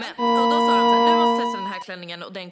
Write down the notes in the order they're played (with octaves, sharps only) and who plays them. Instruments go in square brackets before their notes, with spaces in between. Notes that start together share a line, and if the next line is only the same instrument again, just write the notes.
[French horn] A#3 [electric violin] B5